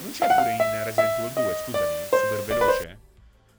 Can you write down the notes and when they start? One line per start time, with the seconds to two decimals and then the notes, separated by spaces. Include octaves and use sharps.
0.22 F5
0.30 F#5
0.38 F5
0.60 E5
0.98 E5
1.37 D#5
1.74 D5
2.13 C5
2.51 D5
2.61 B4
2.68 C5